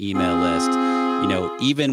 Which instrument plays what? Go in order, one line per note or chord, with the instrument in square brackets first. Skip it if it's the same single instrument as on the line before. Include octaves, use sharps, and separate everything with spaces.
[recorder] C4 [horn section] F4 G#4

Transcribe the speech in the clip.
email list. You know, even